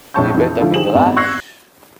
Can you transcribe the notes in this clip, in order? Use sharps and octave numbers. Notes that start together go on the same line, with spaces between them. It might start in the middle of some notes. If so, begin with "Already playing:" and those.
A#1 F2 C#5 A5 C#6 G6
F2 E3
D3 F3 E4 F4
D#3 G4 G#4 C5 E7 F#7
G#1 B3 C4 D5
C#6 E6 F#6 G#6 A#6 C7